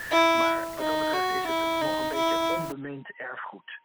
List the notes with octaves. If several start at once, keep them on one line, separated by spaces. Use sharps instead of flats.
E4
D#4
F#4
E4
D#4
E4